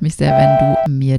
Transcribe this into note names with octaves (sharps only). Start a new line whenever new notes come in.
E5 G5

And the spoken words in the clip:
mich sehr, wenn du mir